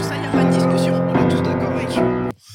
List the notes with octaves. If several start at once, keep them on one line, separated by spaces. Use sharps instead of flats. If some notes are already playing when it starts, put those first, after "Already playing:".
Already playing: A1 A2 G3
F1 F2 C3 F3 C4
G1 F2 C3 F3 B3
B1 B2 B3 E4